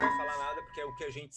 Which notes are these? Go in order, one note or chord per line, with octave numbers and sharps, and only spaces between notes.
B5 G#6 A#6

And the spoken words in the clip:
vai falar nada porque o que a gente